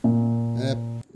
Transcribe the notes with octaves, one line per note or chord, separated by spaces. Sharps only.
A#2